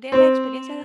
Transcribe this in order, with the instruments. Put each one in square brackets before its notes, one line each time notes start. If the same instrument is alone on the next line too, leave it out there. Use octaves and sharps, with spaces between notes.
[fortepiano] C4